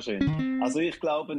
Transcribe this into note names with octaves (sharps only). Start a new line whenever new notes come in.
C#4
D3
D#3
C4